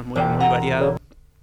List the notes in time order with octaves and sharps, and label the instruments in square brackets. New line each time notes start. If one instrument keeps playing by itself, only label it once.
[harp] E1 D6 [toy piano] C5 D5 G5
[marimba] F#5 [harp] A#5
[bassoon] C#3 [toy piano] A4 A#4 D5